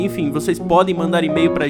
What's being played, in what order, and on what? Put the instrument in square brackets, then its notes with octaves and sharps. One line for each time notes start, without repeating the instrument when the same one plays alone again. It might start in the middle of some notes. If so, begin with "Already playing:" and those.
Already playing: [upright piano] A#2 D#5
A#1
F#3
F#3
D#5
F2 C#5